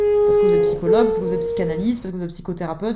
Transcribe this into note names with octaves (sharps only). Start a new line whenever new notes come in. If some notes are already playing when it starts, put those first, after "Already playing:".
Already playing: G#4
G2 D3 F3
A4
D#2 C#3 F3 A#4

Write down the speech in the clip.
parce que vous êtes psychologue, parce que vous êtes psychanalyste, parce que vous êtes psychothérapeute,